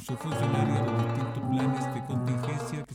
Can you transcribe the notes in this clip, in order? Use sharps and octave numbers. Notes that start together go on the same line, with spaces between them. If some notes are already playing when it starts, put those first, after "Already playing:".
C#4
D4
A#2 C#4
D4
A2 C#4
D4
A#2 C#4
D4
C#4
D4
B3 C#4
C#3
C3
B3 C#4
B3 C#4
B2
B3
A#3
A#3